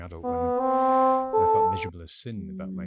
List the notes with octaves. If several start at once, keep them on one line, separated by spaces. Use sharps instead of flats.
B3
C4
A4